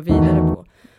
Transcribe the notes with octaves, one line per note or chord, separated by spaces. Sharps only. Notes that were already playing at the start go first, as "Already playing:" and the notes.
E2 D#3 A3 D#4 F#4